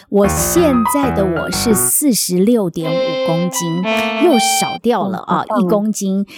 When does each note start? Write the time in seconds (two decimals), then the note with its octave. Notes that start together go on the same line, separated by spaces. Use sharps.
0.24 D#2
0.37 A#1
0.56 F2
0.73 D#6
0.85 B5
1.03 E2
1.18 E3
1.36 F6
1.53 G1
1.70 B2
2.82 C4 C5
3.54 B5
3.84 A3 A#3
4.30 G5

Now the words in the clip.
我现在的我是四十六点五公斤，又少掉了啊一公斤。